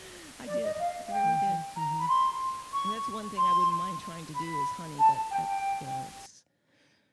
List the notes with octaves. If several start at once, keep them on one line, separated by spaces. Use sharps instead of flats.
D5
D#5
F5
G5
A#5
B5
C6
C#6
C6
B5
A5
G5
G5